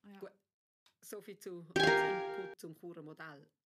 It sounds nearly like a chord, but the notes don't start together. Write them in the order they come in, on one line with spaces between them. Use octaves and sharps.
G4 G#5 F5 A#4